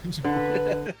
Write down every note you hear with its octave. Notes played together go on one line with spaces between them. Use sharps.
D3 B4